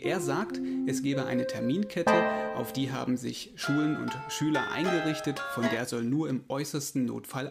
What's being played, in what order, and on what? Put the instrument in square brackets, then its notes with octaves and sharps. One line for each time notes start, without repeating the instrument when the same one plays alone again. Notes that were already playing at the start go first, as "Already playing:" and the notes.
[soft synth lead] F4
C4
C5
[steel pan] A3 C5 D#5 G5 A5 B5
[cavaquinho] G#4 E5 F5
A4
G#4 F5 A5
G#4 D#5 E5 G5
C#5 F5
E4 G#4 C#5 A#5